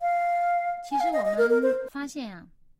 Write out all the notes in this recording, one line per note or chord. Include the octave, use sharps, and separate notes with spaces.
F5
G#5
F5
D#5
D#5
A#4
A#4
C5